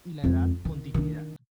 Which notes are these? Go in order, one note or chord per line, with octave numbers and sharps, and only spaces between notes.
F2 G#3
D#3
D#3 D4